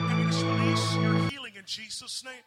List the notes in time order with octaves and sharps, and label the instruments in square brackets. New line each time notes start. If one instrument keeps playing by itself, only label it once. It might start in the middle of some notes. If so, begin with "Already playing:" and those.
Already playing: [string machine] A2 E3 D6
A2 E3 C#6